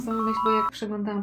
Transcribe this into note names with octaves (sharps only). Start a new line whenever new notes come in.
E6
C#6
B5
E6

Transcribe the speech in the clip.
samą myśl, bo jak przeglądałam